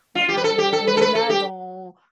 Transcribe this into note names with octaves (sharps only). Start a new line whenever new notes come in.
F4
G4
B4
A4
G4
A4
B4
A4
B4
A4
G4